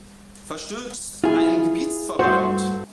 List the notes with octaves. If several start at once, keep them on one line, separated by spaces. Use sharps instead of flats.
E4 F4 G#4
G2 A3 F#4 C5